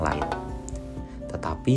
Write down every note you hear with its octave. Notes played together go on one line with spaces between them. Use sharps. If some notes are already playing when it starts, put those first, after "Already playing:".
G3
E3
F#3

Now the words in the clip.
lain. Tetapi